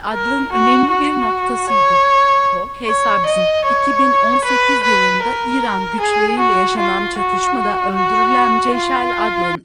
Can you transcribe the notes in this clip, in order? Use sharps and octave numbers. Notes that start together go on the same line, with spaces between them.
A#4
F#4
F#4
C#5
C#5
D#5
C#5
B4
B4
A#4
G#4
F#4
F4
F#4
F#4
F4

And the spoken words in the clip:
adlın önemli bir noktasıydı. Kohesabz'ın, 2018 yılında İran güçleriyle yaşanan çatışmada öldürülen Ceyşel adlın